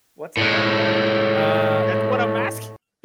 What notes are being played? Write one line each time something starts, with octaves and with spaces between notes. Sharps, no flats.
A2 G#3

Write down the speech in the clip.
What's a web belt? Uh That's what I'm asking.